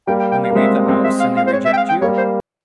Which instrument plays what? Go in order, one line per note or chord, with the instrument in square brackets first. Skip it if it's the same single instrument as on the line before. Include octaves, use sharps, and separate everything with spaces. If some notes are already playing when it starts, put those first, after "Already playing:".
[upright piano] G3 A#3 [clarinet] G5
[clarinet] G5
G5
F5
[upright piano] A#3
[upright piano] G#3 C4 [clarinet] E5
[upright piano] G#3 C4
[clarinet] E5
F5
F5
C5
C#5
E5
G5
F5
G5
[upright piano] G3 A#3 [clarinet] C#5
[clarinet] C5